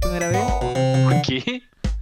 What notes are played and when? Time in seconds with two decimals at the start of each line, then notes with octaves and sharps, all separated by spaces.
0.02 D5
0.21 B5
0.34 B3
0.61 B2
0.75 C3
0.94 C3
1.11 D3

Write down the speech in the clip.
primera vez. No. ¿Por qué?